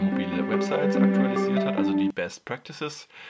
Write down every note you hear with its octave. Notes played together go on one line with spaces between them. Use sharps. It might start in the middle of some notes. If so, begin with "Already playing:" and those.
Already playing: G3
C4
C4
G4
B4
C4
C4
G4
E5
D4